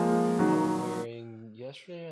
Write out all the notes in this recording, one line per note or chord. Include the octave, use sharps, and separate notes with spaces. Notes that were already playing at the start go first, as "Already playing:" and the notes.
Already playing: F3 G#3 A#3
D#3 F#3